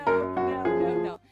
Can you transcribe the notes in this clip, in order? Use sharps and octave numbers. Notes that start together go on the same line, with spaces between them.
F#2 A#4
F#2
F#2 F#4
F#2
F3 G#4
F3
F3